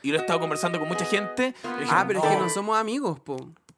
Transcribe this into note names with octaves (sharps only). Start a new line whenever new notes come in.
F#4 D#5
B3 G#4
A#3 B3 F4
C3 D#3 E3 A4 D5 B5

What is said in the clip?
Y yo he estado conversando con mucha gente. Y me dijeron, Ah, pero es que no somos amigos, po.